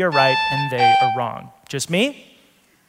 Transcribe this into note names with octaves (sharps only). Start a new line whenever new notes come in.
A5
G5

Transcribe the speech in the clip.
are right and they are wrong. Just me?